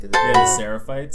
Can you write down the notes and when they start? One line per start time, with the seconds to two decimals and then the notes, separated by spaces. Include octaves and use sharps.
0.13 A4 C5 A5
0.34 F#4 B5